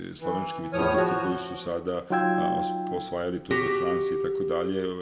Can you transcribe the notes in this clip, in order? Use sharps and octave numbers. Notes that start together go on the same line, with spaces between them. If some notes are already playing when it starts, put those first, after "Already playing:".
E3
E2 A2 F3 C#5 D#6 F6
F3 F#4
F#3 D#4 F4 G5 E6 G#6
F#4 G4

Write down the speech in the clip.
slovenački biciklisti koji su sada a, osvajali Tour de France i tako dalje,